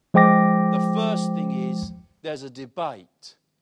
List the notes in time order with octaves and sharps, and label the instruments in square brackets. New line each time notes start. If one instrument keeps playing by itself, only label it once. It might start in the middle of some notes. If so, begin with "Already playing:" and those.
[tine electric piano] F3 G#3 C5 G5 D6 A#6